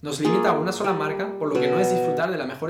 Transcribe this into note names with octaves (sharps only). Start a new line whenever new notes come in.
A#3 F4 G#4
G3
B2 F#3